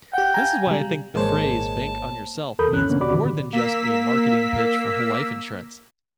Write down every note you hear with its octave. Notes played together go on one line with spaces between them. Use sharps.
G4 F#5 G5
F5 G#5 A#5
C3 G3
G#1 G#3 A#3 C5 C#5 A5
D#2 A4 A#4 B5 D#6 G6
D2 G2 E3 C#4 F#6
C#3 A#3 B3 C#4 D4
D#2 F#4 G4 D5 B5 D6
A#2 D3 E3
A#3 E6 B6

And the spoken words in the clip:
This is why I think the phrase bank on yourself means more than just a marketing pitch for whole life insurance.